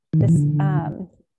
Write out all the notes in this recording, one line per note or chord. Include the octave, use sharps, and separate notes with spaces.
D#3
A#2
E3
D3